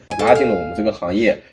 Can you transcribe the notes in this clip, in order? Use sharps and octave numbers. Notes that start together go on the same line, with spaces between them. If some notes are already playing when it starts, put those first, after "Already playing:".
G#5
A4
G#5
F5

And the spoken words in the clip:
拉进了我们这个行业，